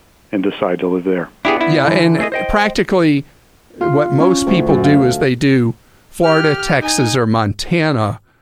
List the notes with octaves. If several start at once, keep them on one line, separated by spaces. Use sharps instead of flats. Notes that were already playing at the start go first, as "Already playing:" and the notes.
B3 D4 E4 G4 G#4
E4
D3 E3
A3 G#4 D#5
C5 D#5 G5
F4
C#4
D2
F#2
F5
G4 F6
D#4 G#5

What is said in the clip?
and decide to live there. Yeah, and practically what most people do is they do Florida, Texas, or Montana